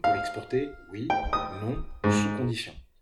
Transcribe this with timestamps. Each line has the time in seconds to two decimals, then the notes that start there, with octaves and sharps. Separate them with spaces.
0.04 F5
1.10 G5
1.33 D#6
2.04 G#2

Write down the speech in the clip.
peut l'exporter, oui, non ou sous condition.